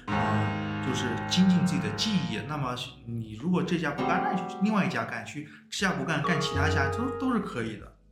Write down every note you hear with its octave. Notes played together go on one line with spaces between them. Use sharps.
D#2 G#2
G3 A3 C4 F#4 G#4 G5
G#4 A#4 C#6
F#2 E5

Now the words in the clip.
嗯。就是精进自己的技艺。那么你如果这家不干，那就另外一家干；去这家不干，干其他家都都是可以的。